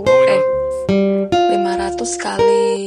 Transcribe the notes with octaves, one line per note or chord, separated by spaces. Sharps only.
C5
G3
F4
A#4